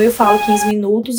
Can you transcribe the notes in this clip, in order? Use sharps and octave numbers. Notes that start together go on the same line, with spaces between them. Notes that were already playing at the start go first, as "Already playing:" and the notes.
G#5